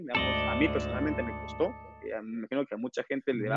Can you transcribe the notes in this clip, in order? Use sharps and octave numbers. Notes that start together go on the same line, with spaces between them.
D2 G#2 A4 D5 D#5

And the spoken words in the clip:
Digamos, a mí personalmente me costó, eh, me imagino que a mucha gente le va